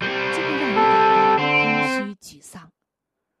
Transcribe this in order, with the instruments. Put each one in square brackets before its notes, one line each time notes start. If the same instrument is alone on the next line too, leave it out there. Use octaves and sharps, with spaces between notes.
[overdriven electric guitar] G3 C4
[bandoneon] A4
[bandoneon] D3 [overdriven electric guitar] C4